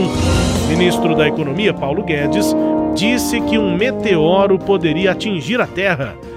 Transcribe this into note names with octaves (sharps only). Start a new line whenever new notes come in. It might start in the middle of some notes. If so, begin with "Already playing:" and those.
Already playing: E2 B2 G3 B3 D#4
A2 F#3 A#3 D#4
F2 D3 F3
C#3 F3 A#3 D#4
A#2 G3 A#3 D4
C3 D#3 G#3
F#2 D#3 G3 C4 D#4